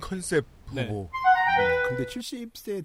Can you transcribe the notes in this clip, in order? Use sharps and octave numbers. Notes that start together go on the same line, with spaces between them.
C6
F#5
A#5
G5
B4